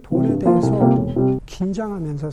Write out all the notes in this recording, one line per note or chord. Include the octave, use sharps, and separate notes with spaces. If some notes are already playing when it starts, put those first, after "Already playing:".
C3 E3
G2
F3 A#3 F4
C2
C3 G3 A#3 F4
E1
C3 G3